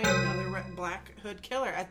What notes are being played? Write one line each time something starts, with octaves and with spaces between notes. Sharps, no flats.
C2 F#3 C5 B6 D#7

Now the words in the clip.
another re- Black Hood killer at